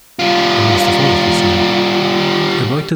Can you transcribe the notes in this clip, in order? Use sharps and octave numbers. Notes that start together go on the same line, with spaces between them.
G3 F4